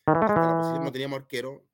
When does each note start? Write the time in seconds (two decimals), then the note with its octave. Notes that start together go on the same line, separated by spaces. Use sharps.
0.08 D#3
0.15 E3
0.22 A3
0.29 G#3
0.36 E3